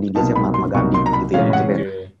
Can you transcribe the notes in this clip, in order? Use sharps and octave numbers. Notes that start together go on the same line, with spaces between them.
C2 B2 F#3 A#3 D#4 A5
B5
C6
C2 B2 F#3 A#3 D#4 C#6
C6
A#5
B5
C3 E3 G#3 C#4 F5
F#5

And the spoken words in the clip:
di India siapa Mahatma Gandhi gitu ya. Hmm, Maksudnya okay.